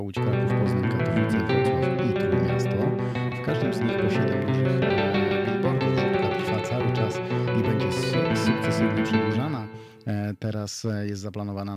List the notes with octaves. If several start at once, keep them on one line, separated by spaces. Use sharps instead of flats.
B2 A4
G3
B2
B2
A2
E3
A2
A2
C3 G4
C3
F#3
F#3
G3
B2
G3 F#4
G3
B2
B2
B2 F#4
B2 F#4
A2 A3
F#3 G3
A2
G3
F#3
C3 A3
C3
C3
F#3
G3 A3
G4
G3 A4
G3 F#4
G3
G3
C3
C3 A4
G3 F#4
F#3 G4
A4
F#3 G4
F#4
F#3 A4
A4
F#3
A4
B2 G4
F#3 A4
F#3
B2 A4
F#3 B4
C3 A4
F#3 B4
B4
C3
B4
E3 B4
A4
A2
A4
A2 B4
E3
A2
A2
A2 A4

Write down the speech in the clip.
Łódź, Kraków, Poznań, Katowice, Wrocław i Trójmiasto. W każdym z nich po siedem dużych e, billboardów. Zrzutka trwa cały czas i będzie su- sukcesywnie przedłużana. Teraz jest zaplanowana